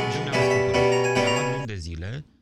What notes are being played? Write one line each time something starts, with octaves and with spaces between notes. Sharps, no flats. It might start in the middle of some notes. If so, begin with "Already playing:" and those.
Already playing: B1 B2 G#3
B2 G3 C#4 E5
G5
E5
B2 G3 C#4
A#5
G#5
B2 G3 C#4 G5
A#5
G#5